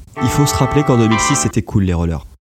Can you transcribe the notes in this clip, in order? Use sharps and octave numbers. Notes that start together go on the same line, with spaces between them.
D3 G4 A4 E5 C#6
C3
D2 A3 D4 D5 G5 B5 C6 D6